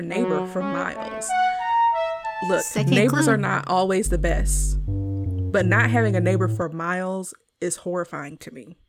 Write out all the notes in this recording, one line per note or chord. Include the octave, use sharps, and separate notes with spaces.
F#3
C#4
A3
F#5
A#5
E5
A5
C#3
G1
G2
F#2
A2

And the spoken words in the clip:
neighbor for miles. Look, Second neighbors clue. are not always the best, but not having a neighbor for miles is horrifying to me.